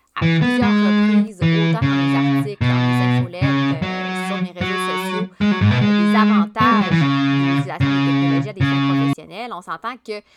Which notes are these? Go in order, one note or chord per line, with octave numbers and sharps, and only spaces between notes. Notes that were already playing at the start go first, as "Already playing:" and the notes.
E3
B3
G#3
E3
C#3
B2
C#3
F#3
F#3
G#3
F#3
G#2
B2
G#3
B3
G#3
F#3
E3
C#3
C#3
C#3